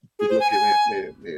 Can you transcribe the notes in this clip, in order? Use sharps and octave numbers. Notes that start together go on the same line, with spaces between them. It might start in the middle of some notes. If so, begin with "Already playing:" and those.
G#4
C5
G#5
G#5